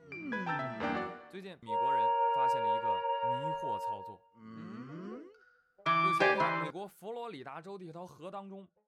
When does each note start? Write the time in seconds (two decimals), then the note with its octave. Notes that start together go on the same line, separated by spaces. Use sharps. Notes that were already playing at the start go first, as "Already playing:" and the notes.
0.12 D7
0.32 B4 G#6
0.46 G5 A5 A#5 E6 G6 A6
0.59 E5
0.80 E2 A#3 D4 G5
0.95 F#4 D5
1.68 A#4 C#5 A#5
5.86 E3 D6
6.20 G4 C5 D5 G#5
6.40 E3 C5